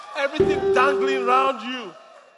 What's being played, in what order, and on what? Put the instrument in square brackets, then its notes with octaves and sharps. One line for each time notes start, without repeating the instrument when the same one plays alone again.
[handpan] G4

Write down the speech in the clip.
everything dangling around you.